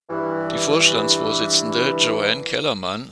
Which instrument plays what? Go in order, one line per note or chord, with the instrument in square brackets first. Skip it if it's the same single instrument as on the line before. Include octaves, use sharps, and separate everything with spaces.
[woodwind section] G2 E3